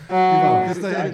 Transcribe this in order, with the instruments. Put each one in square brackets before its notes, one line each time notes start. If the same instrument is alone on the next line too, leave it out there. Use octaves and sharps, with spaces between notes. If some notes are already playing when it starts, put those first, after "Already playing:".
[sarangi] F#3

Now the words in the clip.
Ivan, bis dahin.